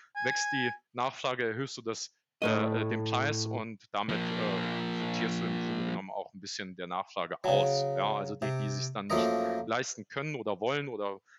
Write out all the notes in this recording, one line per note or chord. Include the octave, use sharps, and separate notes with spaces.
G#5
A2 A3 D#5
F3 A#3
C#3 F#3
C3
F#2 F3 A3 A#3 D#5 A#5